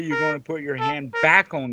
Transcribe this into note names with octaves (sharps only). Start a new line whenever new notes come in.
A#4
A4
A#4